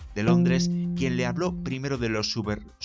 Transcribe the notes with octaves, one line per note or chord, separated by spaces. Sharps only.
F3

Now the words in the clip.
de Londres, quien le habló primero de los super,